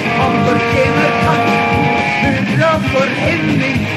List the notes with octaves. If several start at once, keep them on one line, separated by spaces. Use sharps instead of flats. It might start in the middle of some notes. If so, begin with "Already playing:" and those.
A#3 G4 G#4
D#3 F#3
F5 G#5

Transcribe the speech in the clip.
han fortjener takk. Hurra for Henning,